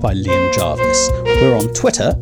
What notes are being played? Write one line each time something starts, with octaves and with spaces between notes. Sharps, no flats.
C5
C5
A#4